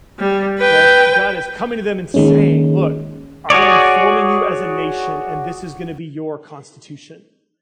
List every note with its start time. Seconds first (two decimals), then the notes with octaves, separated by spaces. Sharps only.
0.19 G3
0.58 B4 G5
2.14 D#3 G#3 A#3 C#4
3.50 F#4 G#4 C#5 D5